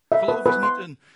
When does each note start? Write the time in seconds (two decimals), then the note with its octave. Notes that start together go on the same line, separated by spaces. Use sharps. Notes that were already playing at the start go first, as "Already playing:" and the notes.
0.12 E5
0.28 B4
0.46 B4
0.63 C6